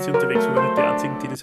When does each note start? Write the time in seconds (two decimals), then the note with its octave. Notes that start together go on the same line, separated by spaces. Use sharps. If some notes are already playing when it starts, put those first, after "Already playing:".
Already playing: F#3
0.14 A#4
0.35 A3 A#4
0.57 C5
0.77 D4 D5